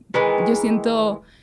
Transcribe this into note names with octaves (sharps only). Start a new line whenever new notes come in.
D#3 E3 G#3 B4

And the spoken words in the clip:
yo siento